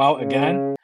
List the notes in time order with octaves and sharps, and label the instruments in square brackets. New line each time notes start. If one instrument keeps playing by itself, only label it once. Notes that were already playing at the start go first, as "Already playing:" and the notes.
[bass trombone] C#3